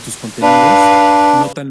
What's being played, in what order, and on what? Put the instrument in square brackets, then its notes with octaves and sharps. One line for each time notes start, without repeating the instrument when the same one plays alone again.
[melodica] D4 [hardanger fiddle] B4 F5